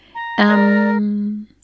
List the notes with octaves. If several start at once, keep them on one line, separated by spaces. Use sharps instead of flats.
A#5
A#4 D5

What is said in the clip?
Ähm,